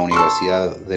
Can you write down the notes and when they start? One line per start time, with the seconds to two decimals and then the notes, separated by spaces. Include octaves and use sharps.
0.11 C6
0.14 C#6
0.16 E6
0.19 A5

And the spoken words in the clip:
universidad de